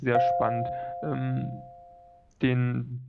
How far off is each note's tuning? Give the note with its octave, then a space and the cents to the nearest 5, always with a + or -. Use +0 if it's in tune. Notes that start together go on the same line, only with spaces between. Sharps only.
C5 +0 F5 +0